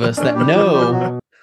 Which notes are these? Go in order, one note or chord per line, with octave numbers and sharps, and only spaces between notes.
C#4 D4
G3 G4
F3 G3 G4
G3 G4
B2 F#3 F#4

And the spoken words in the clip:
us that know